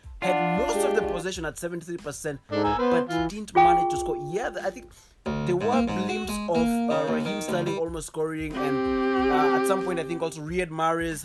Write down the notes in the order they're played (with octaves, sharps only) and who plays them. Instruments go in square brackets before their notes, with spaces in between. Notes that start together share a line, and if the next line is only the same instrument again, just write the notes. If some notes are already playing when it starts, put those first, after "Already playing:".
[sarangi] D4 [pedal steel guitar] F4 [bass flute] F#5
[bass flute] G#3 [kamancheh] G4
[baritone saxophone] G#2 [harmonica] D4 A4
[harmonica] G#5 A#5 E6
[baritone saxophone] B3 [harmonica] B4 C5
[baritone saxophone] E3 [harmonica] F4
[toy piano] F4 G#4 G5 C#6
[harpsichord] D2
G#2
A#3
G#2
F#4
G#3
A#3
C#3
D#2
D#3
D2
G3
[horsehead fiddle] C4 G4